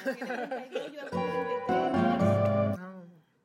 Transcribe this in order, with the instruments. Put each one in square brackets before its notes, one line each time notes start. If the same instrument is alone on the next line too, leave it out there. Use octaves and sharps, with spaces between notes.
[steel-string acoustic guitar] A#4 C#5 G5 [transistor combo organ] B4
[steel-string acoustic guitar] C4 E4 C5 [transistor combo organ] F#4 F#5
[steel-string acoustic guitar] G#3 A#3 F4 [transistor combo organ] C#5 F5 G5
[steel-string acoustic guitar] G#2 C3 G#3 [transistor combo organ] D5